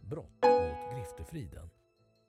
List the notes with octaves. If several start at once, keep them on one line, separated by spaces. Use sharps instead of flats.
B3 B4 G#5